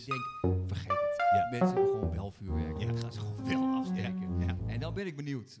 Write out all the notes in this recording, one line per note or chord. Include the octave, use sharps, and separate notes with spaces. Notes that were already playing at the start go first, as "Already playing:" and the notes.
D#6
F#2
D5
F5
F#3
G4
E2
D#2
A#2
G#2
C4
F#3
F2
A1